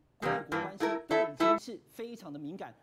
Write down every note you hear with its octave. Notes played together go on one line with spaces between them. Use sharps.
E2 C3 G3 A#3
G2 E3 A#3
A3 E4 A#4
A3 E4 A4 E5
A3 E4 A4 E5